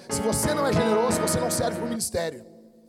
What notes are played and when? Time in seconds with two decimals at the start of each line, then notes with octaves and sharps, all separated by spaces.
0.09 A3 C#4 G#4
0.43 G#2 E3 G#3 D#4 A4
0.76 A3 E4 G#4 B4 E5
1.09 F#2 E3 B3 D#4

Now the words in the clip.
Se você não é generoso, você não serve para o ministério.